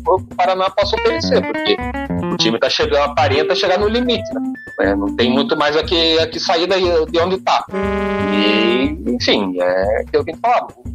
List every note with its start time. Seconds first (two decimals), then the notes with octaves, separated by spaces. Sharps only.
0.97 A#4
1.10 E4
1.23 F#2
1.43 D4
1.54 D#4
1.66 F#4
1.78 B3
1.94 C#4
2.10 F2
2.23 F3
2.39 E3
3.19 G2
3.35 G4
3.86 G6
4.06 E5
4.33 C4
4.55 A6
4.80 D4
5.20 A#3
5.49 F6
7.73 G3 G#3